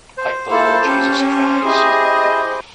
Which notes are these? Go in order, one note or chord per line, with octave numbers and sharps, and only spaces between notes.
C5
A#3 E4 F4 A4
C#4 G4 A5
E4 G4 G#4 D#5